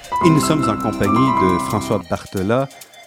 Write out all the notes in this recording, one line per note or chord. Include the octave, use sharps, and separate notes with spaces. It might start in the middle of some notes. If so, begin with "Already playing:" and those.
B5
C2 C3 G3 C4 E4 C6
E6
E6
C2 C3 G3 C4 E4 D6
C6
B5
C6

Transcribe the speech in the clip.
et nous sommes en compagnie de François Bartola,